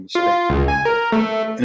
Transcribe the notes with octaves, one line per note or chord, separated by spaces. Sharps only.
F4
C#2
G#5
A#4
A3